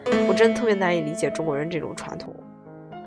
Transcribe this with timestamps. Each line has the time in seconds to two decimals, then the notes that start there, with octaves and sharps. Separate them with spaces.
0.06 B3
0.12 A3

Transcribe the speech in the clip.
我真的特别难以理解中国人这种传统。